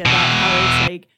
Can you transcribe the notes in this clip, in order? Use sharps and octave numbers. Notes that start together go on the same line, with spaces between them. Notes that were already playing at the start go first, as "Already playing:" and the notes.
B2 E3